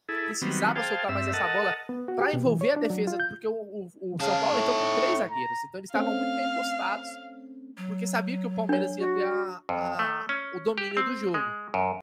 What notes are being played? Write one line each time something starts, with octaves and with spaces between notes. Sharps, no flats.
E4 G#4 A4
D#3 F#3 G3 B3 C4
G#4 C5 F5 G5 A5
G2 C4 E5 E6
A4 A#4 D#5 F#5 A5
B3
F#4
G4
B2
E3
C#5
D4
F#3
F4
G6
C#3 D#4 F5 A5
A2 C#6
A#5
A3 C4 C#4 F5
F#3
D4 C#5
F#4
F2
A3
C#4
G4
C4
G#3
F#2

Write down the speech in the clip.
precisava soltar mais essa bola para envolver a defesa, porque o, o, o, São Paulo entrou com três zagueiros, então eles estavam muito bem postados, porque sabia que o Palmeiras ia ter a, a, o domínio do jogo.